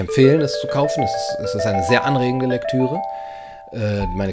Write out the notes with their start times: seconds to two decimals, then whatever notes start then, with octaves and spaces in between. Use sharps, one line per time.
0.08 A4
0.24 B4
0.38 D5
0.54 D5
0.69 D5
0.84 E5
0.99 G5
1.14 D5
1.29 D5
1.44 B4
1.59 E5
1.74 G5
1.89 B5
2.04 G5
2.50 D5
2.65 E5
2.80 A5
2.95 G5
4.01 A5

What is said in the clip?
empfehlen, es zu kaufen. Es ist, es ist eine sehr anregende Lektüre. Äh, meine